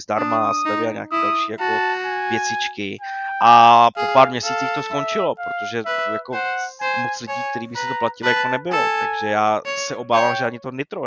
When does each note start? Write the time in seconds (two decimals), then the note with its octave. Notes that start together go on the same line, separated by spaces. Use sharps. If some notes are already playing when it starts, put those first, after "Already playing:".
0.17 D4 D#6
0.65 D#4
1.12 E4 D#6
1.59 F#4 A5
2.07 G#5
3.01 G5
3.97 G#4 F5
4.44 A4 F5
4.92 E5
5.39 F5
5.86 B4 E5
6.33 C5 F#5
6.81 C5 G#5
7.28 C#5 G#5
7.75 B4 A#5
8.24 B4 A5
8.71 A4 G#5
9.65 C#5
10.13 C#5 G5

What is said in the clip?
zdarma, slevy a nějaký další jako věcičky. A po pár měsících to skončilo, protože jako moc lidí, kteří by si to platili, jako nebylo. Takže já se obávám, že ani to Nitro